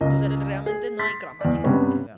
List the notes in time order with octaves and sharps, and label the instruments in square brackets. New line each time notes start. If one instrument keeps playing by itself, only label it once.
[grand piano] C#2 A#4 D#5
G#4
C6 A6 B6
E2 D5
G2 C3 G3 B3 C#4